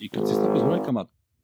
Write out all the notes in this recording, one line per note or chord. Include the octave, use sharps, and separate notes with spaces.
G#1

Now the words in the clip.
I kad si tako s brojkama,